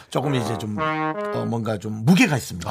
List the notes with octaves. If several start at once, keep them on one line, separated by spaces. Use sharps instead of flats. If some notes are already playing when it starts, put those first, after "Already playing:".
D#2
D#3
G#3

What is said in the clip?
조금 이제 좀 어, 뭔가 좀 무게가 있습니다.